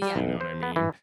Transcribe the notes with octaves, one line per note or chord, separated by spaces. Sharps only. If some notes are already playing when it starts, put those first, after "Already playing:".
G3
B1
C5
B3
E3